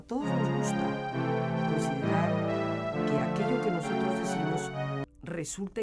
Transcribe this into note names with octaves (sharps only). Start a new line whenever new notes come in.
C#3 F3 G#3 A#5
G5
C3 E3 A3
G5
A2 E3 G3 D#5
E5
D3 F3 A3
F5
C#3 F#3 A3 G5
F#5
C#3 D#5